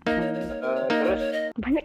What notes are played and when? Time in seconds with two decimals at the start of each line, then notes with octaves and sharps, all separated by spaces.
0.07 A#3 D#4 D#5
0.21 C#5
0.34 C#5
0.48 C#5
0.62 A#4
0.76 C#5
0.90 A#3 D#4 D#5
1.04 C#5
1.19 C#5
1.33 D#5